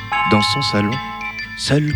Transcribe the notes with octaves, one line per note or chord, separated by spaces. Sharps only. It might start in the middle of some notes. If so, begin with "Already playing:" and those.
G#5 C6 E6 G#6 C#7 F7